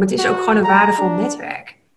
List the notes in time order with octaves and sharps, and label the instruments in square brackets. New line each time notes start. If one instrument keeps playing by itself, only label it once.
[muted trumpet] F#4
A#5
D4